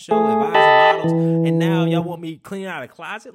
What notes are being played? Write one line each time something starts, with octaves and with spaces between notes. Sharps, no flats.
A3 G#4
G4 A4 D#5 A5 B5
E3